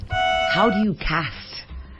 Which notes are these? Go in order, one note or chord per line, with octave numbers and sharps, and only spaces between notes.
E5 F#5